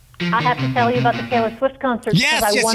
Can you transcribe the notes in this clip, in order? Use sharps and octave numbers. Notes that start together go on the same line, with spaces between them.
F3
D#3
C3
A#2
C3
A#2
A#2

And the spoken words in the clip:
I have to tell you about the Taylor Swift concert yes, because I yes, won